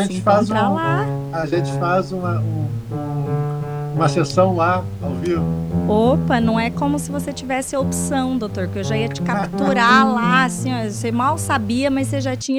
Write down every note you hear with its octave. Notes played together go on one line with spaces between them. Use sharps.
A2
A#2
C#3
C#3
A2
A#2
D3
D3
D3
C#3
A2
G2
F2
E2
F2
E2
F2
E2
F2
F2
G2
C#3
F3
G3
A3
F3
A#2
A2
G2
A2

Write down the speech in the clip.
a gente faz um, lá. A gente faz uma, um, um, uma sessão lá ao vivo. Opa, não é como se você tivesse a opção, doutor, que eu já ia te capturar lá, assim, ó, você mal sabia, mas você já tinha